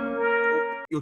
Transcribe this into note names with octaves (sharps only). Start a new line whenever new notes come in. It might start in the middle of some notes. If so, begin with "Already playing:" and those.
Already playing: A#3 C#4
A#4